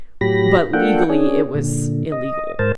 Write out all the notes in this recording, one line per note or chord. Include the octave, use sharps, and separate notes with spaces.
A2 F#3 G4 B5 A#6
A#3 D4 F4 A4 F#5 G5
C#4 D4 G#4
A#2 D3
D#5
G#2 A#4 C5 A5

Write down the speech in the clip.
But legally, it was illegal.